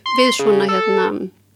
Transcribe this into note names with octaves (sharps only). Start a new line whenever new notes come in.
C6
C#3
A4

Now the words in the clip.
við svona hérna